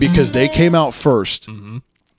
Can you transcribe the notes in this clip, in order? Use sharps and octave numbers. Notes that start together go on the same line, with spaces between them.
F3
F#3
D4
D#4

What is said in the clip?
because they came out 1st Mhm.